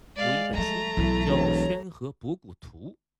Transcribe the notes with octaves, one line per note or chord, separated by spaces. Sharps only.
G#3 D5 F5
F3 G3 A3 A#5
B1 E3 E4
E1 C#5